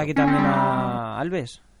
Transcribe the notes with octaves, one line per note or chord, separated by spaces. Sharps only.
C#4
C4
G3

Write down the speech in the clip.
aquí también a Alves,